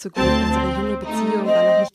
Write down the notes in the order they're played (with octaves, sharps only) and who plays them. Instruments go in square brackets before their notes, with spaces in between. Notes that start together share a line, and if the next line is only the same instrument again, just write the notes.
[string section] D2 C4 A5
C4
A3 D#4
[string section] C4 [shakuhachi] D#5